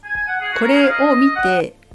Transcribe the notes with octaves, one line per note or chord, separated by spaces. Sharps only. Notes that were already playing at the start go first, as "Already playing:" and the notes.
G#5
G#5
F#5
G#4
F#4
A#4
G#4
F5
D#5
F#5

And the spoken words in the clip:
これを見て